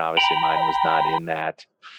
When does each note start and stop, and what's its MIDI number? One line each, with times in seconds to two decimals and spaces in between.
0.17 1.18 79
0.17 1.18 82
0.17 1.18 83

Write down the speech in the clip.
Obviously, mine was not in that,